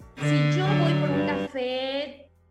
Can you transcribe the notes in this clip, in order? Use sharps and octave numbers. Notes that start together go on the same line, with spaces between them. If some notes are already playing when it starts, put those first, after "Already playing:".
D3
D3 F#3
G2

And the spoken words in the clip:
Si yo voy por un café